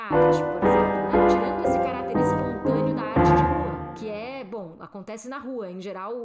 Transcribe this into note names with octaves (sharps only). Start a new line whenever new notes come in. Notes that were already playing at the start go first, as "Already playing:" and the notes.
D#3 B3 D4 F4 B4
G3 B3 D#4 G#4
G3 D4 F4 G#4 B4
F3 C4 G4 C5 F5
G2 D#3 G3 B3 D#4
D#3 G#3 C4
D#2 D3 F3